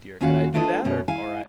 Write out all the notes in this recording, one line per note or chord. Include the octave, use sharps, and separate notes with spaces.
D#2 C#4 F4 F#4 F5 F#5
A3 D4 F4 A4 B4 D#5
F#2 B2 C#4
E4 F5 G#5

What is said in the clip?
deer, could I do that, or or I